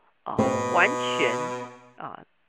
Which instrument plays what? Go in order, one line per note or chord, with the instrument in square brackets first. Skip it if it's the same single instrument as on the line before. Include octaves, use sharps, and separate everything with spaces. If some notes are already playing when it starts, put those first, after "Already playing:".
[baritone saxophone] B2 [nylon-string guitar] C4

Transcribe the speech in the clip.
啊，完全啊。